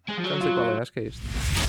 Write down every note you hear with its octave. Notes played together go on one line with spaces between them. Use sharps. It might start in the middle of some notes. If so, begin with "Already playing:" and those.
G#3
F3
F#3
F4
F4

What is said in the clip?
Já não sei qual é, acho que é este.